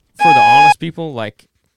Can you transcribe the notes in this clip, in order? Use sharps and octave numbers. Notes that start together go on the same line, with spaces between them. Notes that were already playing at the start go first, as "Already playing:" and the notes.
G#5